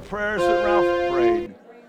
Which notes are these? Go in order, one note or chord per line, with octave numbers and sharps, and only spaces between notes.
F4 C5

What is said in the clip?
prayers that Ralph prayed.